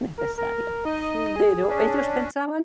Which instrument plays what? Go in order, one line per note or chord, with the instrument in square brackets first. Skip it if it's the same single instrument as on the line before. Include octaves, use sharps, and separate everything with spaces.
[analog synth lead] A#4
A#4
[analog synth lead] D#4 [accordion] D#5
[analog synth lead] G#4
[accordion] C#4 D4